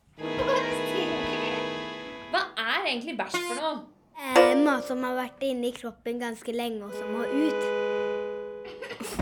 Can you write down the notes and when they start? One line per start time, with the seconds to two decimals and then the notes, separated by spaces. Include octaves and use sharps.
0.20 D#3 A3 B3 E4 G#4 B4
3.34 F4
4.36 F4 A#4 C5 D5
6.88 G#3 B4